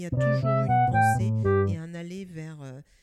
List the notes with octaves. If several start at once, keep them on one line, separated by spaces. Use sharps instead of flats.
B2
C3 D5
C3 E5
B2 F#5
B2
A2 G5
B2
A2
G2 G4